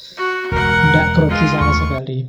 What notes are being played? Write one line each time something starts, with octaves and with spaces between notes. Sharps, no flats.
F#4
E1 C#2 A#4 F#5
G#3 F4
D#2 A3 C#6